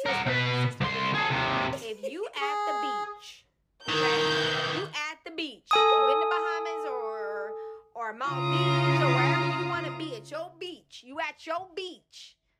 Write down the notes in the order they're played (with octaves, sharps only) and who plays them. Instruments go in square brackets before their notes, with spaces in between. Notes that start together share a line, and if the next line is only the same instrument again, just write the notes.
[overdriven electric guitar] A#4 F#5
B2 B4
C2 C6
G#4 A4
D#2 C3
[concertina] G#4
[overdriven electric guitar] D#3 E3 [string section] A#4 [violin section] G6
[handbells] A4 G#5 D#6
[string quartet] C#3 E4 F4 F5 A#5 D#6